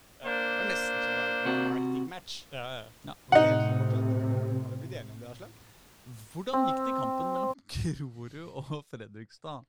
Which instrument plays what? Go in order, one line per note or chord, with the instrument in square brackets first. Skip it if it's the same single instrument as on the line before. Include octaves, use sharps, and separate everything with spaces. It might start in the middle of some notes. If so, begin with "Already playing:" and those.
[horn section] A#3 D4 C5
[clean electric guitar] C3 F#4
[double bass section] A2 C3 [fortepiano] D#4 F#5
[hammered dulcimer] C4